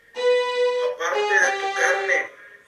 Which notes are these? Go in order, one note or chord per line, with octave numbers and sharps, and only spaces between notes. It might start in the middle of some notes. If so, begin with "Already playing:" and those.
B4
G#4
G4